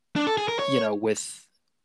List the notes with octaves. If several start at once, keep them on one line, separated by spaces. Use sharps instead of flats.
D4
A4
G#4
A#4
C#5